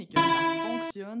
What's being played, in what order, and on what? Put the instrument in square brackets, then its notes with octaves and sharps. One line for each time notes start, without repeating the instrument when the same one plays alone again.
[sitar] E4